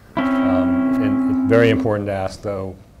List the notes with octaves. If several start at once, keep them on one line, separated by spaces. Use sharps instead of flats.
C4 C#4 E4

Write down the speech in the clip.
Um, and it's very important to ask though,